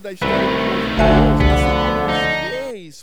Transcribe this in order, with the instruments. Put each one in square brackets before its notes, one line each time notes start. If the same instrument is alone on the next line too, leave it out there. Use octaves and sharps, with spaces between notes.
[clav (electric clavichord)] C2 B4 [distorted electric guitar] D#3 A3
[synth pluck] G#1 E5 G#5 [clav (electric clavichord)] D2 F#5 [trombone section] D3 F3
[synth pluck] C2 C3 [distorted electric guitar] B3
[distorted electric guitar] D#4